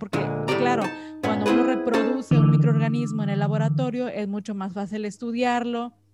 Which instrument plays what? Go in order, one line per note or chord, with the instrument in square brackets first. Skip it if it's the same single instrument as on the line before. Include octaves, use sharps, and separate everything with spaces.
[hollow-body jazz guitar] D2 A#2 D3 G#3
D2 A2 G3 G4 D5 A#5
D#4 A5
G2 A#2 B3 C#4
B3 C4 E4 G#4 B4
C#4 D#4 A4 C5 A5
[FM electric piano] D3 E3